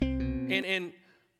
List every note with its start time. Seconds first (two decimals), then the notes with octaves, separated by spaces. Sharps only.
0.01 C2 C4
0.20 B2